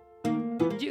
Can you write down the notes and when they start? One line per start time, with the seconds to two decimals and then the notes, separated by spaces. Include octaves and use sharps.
0.24 D#3 A#3
0.59 E3 B3
0.70 A#3